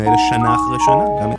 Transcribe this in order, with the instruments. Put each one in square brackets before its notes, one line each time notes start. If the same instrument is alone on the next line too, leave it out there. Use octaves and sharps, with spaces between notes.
[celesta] D#4 F#5 A#5
D#6
D#4 G#5 C#6
A#5
G#4 D#5 G#5